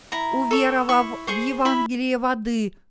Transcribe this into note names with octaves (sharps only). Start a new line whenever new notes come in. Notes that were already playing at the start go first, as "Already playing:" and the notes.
E4 A#5
A4 C#5
E4 C#6
G#4 C5 C#6
E4 B5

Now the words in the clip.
уверовав в Евангелие воды